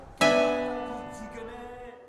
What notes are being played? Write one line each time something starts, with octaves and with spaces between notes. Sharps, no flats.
B3 D4 E5 G#5